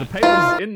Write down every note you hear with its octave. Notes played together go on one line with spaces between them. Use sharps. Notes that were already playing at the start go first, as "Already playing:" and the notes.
F4